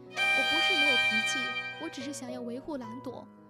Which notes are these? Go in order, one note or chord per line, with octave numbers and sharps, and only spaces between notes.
D#5 G5